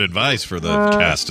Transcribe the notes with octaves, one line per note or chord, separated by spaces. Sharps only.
G#3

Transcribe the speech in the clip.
advice for the cast